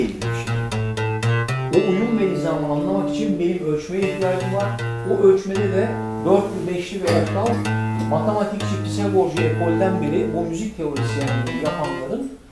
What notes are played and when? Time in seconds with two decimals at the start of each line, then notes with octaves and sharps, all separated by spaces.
0.22 A#2
0.47 A#2
0.72 A2
0.97 A2
1.23 A#2
1.48 C3
1.73 D3
4.02 D3
4.22 C3
4.40 B2
4.60 A#2
4.79 A#2
5.55 A2
7.07 G#2
7.27 G#2
7.46 G#2
7.65 A2
8.60 G#2
9.37 A2
10.96 A#2
11.09 A2
11.21 B2
11.27 A#2
11.47 E3
11.65 F3
11.84 F3